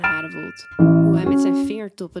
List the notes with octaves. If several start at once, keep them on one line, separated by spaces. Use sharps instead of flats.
F6 A6 D7 E7
A1 E3
C#4 F#4